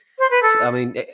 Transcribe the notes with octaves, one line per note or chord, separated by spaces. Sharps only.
C5
B4
A4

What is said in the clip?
so, I mean,